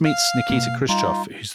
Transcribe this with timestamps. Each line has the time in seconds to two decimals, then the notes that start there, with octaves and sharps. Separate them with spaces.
0.05 F5
0.50 B2 A#3
0.89 G3 D#4 F4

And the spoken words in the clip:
meets Nikita Khrushchev, who's